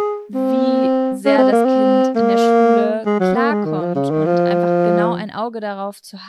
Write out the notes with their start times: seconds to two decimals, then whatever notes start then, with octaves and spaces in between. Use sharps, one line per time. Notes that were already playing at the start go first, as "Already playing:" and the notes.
Already playing: G#4
0.34 C4
1.25 C#4
1.38 C4
1.52 A#3
1.65 C4
2.15 A#3
3.06 G#3
3.20 F#3
3.35 A#3
3.51 G#3
3.65 D#3
3.80 F3
3.95 C#3
4.11 D#3
4.25 F3